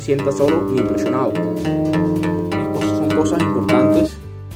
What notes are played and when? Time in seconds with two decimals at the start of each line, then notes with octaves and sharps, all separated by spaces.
0.19 G2
0.48 G2
0.77 G#2
1.06 G#2
1.35 F2
1.65 D#3
1.93 F2
2.23 F2
2.52 G#2 G3
2.81 G#2
3.10 G2
3.40 G2
3.69 G#2 G#3